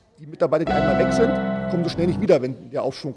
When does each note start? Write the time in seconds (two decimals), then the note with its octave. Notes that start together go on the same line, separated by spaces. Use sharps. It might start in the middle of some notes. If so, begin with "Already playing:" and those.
0.67 C2 F3 E5 F#5
1.92 G1